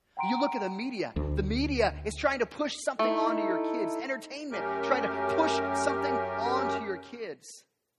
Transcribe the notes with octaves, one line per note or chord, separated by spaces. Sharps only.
F#5 G5 A#5 C6 D7
D2
A3 D#4 E4 A4
F#2 A3 C#4 G4 A#4